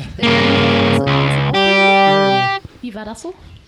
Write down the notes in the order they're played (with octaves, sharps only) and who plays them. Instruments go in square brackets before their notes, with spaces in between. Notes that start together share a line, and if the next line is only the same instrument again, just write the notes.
[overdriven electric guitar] G2 A#3 [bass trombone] C#3
[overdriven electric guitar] C#2
[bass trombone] G3 [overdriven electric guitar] G4